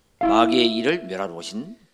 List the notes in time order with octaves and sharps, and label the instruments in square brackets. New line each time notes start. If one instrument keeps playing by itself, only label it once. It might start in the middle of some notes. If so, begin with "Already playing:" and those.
[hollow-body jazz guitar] E4 F5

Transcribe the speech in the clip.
마귀의 일을 멸하러 오신